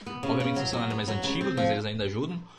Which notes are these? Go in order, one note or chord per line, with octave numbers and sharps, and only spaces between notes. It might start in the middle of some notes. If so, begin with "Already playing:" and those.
B3
C#3
C#3
F#3
F#3
B3
F#3
C#3
C4
F3